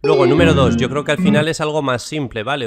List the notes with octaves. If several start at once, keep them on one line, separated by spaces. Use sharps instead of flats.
G#4
F#4
F4
D#4
F2 C#3 F3 C#4
C4
A#3
F#3
C3 D#3 G#3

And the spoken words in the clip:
Luego, número dos, yo creo que al final es algo más simple, ¿vale?